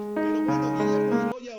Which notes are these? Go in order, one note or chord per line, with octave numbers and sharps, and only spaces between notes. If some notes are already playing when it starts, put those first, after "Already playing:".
Already playing: G#3
D#4
C#3
G#3
A#3